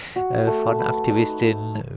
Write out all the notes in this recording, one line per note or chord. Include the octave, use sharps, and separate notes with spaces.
F#4
A3
B4
D#4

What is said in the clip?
äh, von Aktivistinnen.